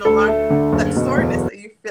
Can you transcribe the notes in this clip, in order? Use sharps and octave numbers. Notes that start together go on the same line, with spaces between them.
D2 A4
A3
D3
F#1
B2
E2